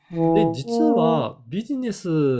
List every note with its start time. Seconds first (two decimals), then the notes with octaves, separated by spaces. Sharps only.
0.15 E3
0.67 A#3